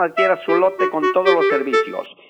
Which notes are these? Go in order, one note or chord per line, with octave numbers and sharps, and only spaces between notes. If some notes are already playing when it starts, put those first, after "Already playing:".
E5
G4
F#4
F#4
G4
G4
A4
A4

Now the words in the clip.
adquiera su lote con todos los servicios.